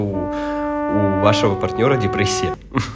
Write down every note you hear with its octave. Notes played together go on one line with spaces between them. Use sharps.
D4
F#4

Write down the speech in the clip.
у, у вашего партнера депрессия.